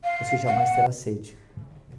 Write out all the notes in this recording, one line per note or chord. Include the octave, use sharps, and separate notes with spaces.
F5
F5
F#5